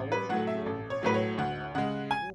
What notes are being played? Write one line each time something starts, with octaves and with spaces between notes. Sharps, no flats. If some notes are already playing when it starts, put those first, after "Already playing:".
Already playing: A1
B4
A2 F#3 A3 F#5
E5
A1 A4
C#5
A2 F#3 A3 B4
C#5
D2 F#5
C#3 G#3 F#5
G#5